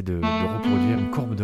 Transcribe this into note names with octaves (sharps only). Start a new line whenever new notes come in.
A3
B3